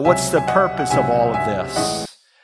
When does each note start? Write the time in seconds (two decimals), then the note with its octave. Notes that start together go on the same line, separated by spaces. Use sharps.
0.05 C#2 C3 F#3 E5 G#5
0.37 G#5
0.48 D#5 F#5
0.79 F#5
0.90 C#2 C3 F#3 E5 G#5
1.34 E5 G#5
1.76 A1 A2 E3 G#3 D#5 F#5